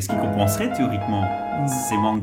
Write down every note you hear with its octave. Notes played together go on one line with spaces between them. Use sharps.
G#2 E3 G#3 F5
E5
F5
G#5
F5
G#5
F5
G#5
B5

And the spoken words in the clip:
ce qui compenserait théoriquement Mm. ces manques